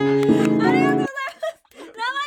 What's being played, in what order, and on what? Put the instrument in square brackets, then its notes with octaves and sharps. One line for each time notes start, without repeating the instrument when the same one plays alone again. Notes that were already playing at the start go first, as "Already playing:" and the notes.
Already playing: [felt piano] C#3 [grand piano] G#4
[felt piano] E3 A3 D#4
[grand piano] G#4
[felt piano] C#3 [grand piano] F#4
[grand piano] E4